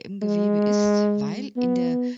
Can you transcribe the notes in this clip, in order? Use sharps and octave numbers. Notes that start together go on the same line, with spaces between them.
G#3
B3